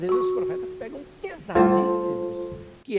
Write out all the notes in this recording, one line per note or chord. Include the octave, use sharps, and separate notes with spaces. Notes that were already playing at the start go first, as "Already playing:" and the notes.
F#4 C#6
G3 A3 E4 F4 A4 C5